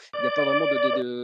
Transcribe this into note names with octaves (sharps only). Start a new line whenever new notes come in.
D5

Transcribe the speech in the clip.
il n'y a pas vraiment de, de,